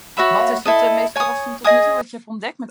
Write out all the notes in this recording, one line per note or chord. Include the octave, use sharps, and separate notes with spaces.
F#4 C#5 E5 B5
E4 A4 D#5
C#5 G#5 D#6
G#4 D#5 G#5 D#6